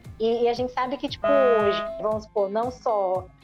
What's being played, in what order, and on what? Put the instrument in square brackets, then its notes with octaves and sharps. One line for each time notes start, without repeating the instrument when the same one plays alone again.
[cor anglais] G#3 [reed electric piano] E5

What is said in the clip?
e, e a gente sabe que, tipo, hoje, vamos supor, não só